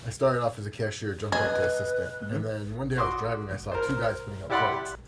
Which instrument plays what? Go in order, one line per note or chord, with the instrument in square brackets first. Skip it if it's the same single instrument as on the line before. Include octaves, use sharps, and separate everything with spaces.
[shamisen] G#4 [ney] B4 [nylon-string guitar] D#5
[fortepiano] F#4 C6 D6 D#6
A#4 C5
E4 G4 D5 F#5 B5 C6